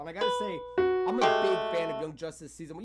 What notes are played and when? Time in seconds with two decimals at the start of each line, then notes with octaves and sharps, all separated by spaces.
0.21 B4
0.78 F#4
1.21 G#3 A3 G4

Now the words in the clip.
And I got to say, I'm a big fan of Young Justice season one.